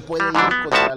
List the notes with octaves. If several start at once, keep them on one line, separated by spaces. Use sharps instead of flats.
G3
G#2 D3 E3 D4
B3
C2 A2 F3 F#4 E5 A5